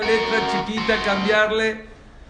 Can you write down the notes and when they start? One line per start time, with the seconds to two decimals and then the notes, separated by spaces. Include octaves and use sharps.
0.03 F#4 A#4
0.77 F#4 C5